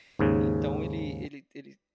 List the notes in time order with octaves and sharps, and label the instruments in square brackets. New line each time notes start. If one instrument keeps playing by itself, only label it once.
[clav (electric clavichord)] D#2 G#2 C#3